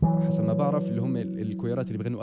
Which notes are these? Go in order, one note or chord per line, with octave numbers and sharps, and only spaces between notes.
E3 F#3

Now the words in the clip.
حسب ما بعرف اللي هم ال- الكويرات اللي بيغنوا